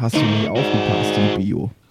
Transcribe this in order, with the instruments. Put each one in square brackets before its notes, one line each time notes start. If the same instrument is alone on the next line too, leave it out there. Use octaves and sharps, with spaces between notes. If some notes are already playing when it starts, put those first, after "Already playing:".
[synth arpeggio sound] D3 D#4 C5 [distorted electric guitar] A3 A#4
[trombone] G#2 [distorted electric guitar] F#4 D5